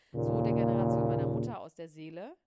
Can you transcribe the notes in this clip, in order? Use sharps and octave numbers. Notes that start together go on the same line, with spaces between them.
D#2 A#2 C#3